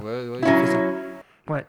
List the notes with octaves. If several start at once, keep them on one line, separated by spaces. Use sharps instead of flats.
F#3 C#4 E4